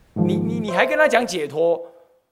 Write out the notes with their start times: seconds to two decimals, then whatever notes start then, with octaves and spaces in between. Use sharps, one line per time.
0.16 G#2 D#3 F3
0.68 C5 E5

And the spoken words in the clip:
你你你还跟他讲解脱，